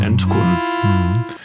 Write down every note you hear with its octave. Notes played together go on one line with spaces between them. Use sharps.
E4 F4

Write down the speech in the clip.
Endkunden. Mhm.